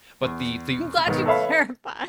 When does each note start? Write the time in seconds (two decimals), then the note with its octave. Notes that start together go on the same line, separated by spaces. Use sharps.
0.23 E2
1.06 B1 G#2 D#3 B3
1.26 A4 B4 C#5 E5 F5 B5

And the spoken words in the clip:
But the the I'm glad you clarified.